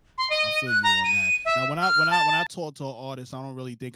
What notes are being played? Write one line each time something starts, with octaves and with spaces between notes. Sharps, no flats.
C6
D#5
F#6
A#5
D#7
E5
F6
A5